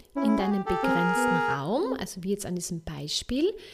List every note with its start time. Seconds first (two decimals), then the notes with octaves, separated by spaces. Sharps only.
0.16 C#4 E4
0.27 E4
0.38 F#4 G#4
0.50 G4
0.66 G4 A4
0.83 C4 G#4 A#4
1.16 B3
1.83 C4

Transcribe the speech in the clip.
in deinem begrenzten Raum, also wie jetzt an diesem Beispiel